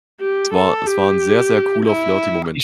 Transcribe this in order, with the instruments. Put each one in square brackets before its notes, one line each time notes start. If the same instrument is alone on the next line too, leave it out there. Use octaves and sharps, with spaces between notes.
[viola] G4
A4
G4
E4